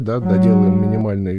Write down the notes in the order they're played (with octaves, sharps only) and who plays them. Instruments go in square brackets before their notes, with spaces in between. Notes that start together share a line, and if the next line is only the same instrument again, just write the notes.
[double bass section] F#3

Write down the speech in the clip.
да, доделаем минимальные